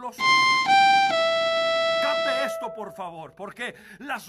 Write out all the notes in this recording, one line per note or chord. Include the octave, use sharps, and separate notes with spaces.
C6
G5
E5